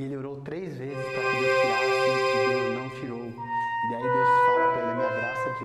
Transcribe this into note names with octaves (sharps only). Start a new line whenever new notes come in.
G4 C5 D#7
A#5
B4
E4
C5